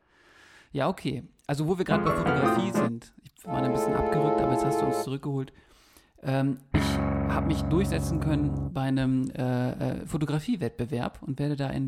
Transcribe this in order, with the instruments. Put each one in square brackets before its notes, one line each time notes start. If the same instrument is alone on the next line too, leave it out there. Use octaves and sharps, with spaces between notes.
[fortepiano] F2 F3 G#3
E2 D4 B4 C#6 E6
F2 B2 D3 B4 F#5 F6
A2 C4 F4 F#4 G5 D#6
A#2
D#3 F3 G#3 A3 C#4 D4
[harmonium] A2 G#3 F4 A4
[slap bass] C#2 F#2 C#3